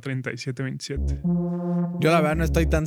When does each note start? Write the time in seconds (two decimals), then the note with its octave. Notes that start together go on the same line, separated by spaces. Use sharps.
0.96 C#2
1.24 F3
1.94 F3
2.34 C#2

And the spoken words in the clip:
37-27. Yo la verdad no estoy tan